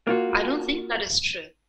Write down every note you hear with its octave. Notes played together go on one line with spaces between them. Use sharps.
A#3 F4 F#4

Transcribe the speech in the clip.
I don't think that is true.